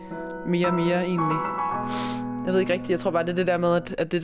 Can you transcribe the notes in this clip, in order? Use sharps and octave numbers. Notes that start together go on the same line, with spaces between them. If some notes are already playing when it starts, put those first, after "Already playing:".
Already playing: F#3 E4 B4
F#3 E4 B4
F#3 E4 B4 B5 E6
F#3 E4 B4 G#5 C#6
B5 E6
B5 E6
G#5 C#6
B2 G#3 B3 G#5 C#6